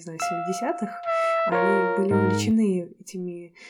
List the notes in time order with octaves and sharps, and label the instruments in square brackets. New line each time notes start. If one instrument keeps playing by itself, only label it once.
[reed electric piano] F5 E6
[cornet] E5
[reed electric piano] F4 C#5 [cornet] A#4
[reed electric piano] G#2 [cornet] A#4